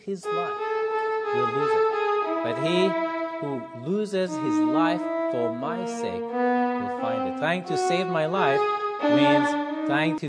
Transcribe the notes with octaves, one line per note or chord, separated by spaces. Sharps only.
G#4
A4
A4
G#4
A4
G#4
E4
D#4
E4
A#3
B3
C4
F#4
G#4
D4
D#4